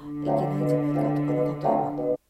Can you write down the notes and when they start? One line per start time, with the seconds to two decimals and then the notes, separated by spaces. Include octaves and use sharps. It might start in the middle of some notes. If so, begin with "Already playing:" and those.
Already playing: D3
0.26 F#3 A3 C4 F4
0.60 B2
0.94 F#3 A3 C4 F4
1.28 B2
1.63 F#3 A3 C4 F4
1.98 B2